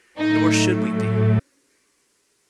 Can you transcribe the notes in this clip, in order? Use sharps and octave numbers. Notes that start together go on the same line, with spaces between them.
A2 F#3 A3 D#4